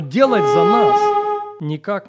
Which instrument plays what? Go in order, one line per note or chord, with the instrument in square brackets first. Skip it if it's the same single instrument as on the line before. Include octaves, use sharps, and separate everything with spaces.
[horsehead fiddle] G#4